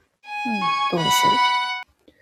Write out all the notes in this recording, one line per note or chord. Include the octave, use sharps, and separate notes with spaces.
G#5
C#6
F#5 B5
F#5